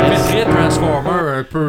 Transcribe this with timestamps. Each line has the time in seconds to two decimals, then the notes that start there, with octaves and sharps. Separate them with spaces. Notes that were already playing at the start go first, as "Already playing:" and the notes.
Already playing: E1 E2 C3 D#3 F#3 E5
0.45 E1 E2 D#3 F#3
1.05 F#3